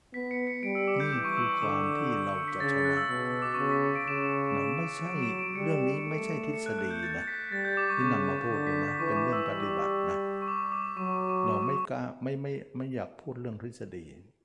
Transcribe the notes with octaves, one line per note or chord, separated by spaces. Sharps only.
B3 B6
C#7
C#7
G3 D7
E6
D6
G6
E3 D6
C#6
E6
C#6
D3 D6
D6
D6
E6
D6
E6
C#7
B6
C#3 A6
F#6
E6
B2
E6
D6
C#6
C#3 D6
B6
C#7
D7
C#3 E7
F#3 D7
E7
D7
G3 C#7
A3
C#7
F#6
F#6
G6
A6
B6
G3 A6
G6
D6
C#6
C#3 D6
D6
C#6
D3
B6
D6
E3 C#6
D6
E6
G3 E6
C#6
D6
D6
F#3 C#6
C#6
D6
C#6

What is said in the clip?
นี่คือความที่เราจะชนะนะไม่ใช่เรื่องนี้ไม่ใช่ทฤษฎีนะที่นำมาพูดนี่นะ เป็นเรื่องปฏิบัตินะเราไม่กล้าไม่ไม่ไม่อยากพูดเรื่องทฤษฎี